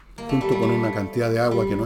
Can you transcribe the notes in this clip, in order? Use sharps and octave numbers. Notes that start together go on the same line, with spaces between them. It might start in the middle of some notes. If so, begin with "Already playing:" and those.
A#3
A3
G3
G3
A3
G3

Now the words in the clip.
junto con una cantidad de agua que no